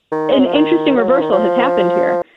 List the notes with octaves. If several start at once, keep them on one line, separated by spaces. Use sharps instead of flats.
D#3
G#3
F#3
F3
D#3
F#3
F3
D#3
F3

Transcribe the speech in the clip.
an interesting reversal has happened here,